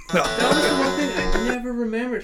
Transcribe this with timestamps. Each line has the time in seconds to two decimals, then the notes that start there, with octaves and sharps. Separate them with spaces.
0.09 E3
0.24 A2 B3
0.40 F#3 A3 D4
0.51 F#2 D4 F#4
0.63 B3 E4
0.71 F#2
0.86 F#3
1.01 F#3
1.17 F#2
1.33 F#3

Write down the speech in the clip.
That was the one thing I never remembered.